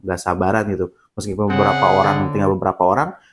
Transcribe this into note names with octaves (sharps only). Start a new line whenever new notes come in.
C#3 C4 G#4 F#5
D3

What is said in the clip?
Gak sabaran gitu. Meskipun beberapa orang tinggal beberapa orang